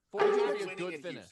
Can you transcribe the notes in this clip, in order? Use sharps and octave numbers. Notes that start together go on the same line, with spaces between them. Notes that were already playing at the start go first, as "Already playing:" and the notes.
G4 G#4